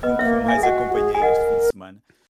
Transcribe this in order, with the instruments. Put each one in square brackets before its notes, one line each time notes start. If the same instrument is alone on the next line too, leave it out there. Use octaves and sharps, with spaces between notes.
[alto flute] B3 [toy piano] B4 D#5
[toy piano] C#5 E5
[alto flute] A#3
A#3
[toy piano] E5 G#5
[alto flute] G#4
[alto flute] F#4 [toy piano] D#5 F#5
[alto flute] G#4
[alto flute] G#4 [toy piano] G#5
[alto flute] A#4 [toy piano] D#5 F#5